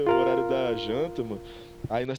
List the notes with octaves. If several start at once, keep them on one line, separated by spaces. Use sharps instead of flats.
F4 A#4 F5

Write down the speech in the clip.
o horário da janta, mano. Aí nós